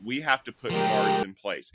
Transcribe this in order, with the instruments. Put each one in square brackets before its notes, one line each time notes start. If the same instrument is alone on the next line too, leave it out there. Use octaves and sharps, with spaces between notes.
[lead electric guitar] F3 G#3 [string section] G4 A#4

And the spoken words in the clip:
We have to put guards in place.